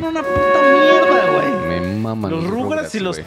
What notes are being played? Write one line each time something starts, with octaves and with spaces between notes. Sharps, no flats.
F#4 C#5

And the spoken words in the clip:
Son una puta mierda, güey. Me maman Los Rugrats y los güey.